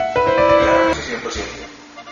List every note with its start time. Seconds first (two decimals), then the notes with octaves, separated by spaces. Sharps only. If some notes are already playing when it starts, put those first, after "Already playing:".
Already playing: E5 F#5
0.16 B4
0.27 E4 C5
0.38 D5
0.49 D5
0.60 C5
0.71 C5